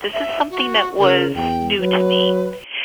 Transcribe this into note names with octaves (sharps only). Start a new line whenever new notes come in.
E5
F#4
C#3 A#4
E2 G5
F#3 B4